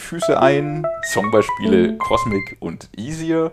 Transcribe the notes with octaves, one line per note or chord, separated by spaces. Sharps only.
E5
F4
E5
A#6
C#6
B5
A3
C6
C7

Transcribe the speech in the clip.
Füße ein. Songbeispiele Cosmic und Easier.